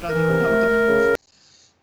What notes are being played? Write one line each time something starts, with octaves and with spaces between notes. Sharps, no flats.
E3 A#4
C3
A3
A3
C#3